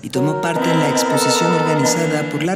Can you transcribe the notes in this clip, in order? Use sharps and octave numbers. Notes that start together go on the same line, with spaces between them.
F#3 A#4
B3 C4 E4 D#5 A5 B5
A4
E3 A#3 D4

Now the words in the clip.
y tomó parte en la exposición organizada por la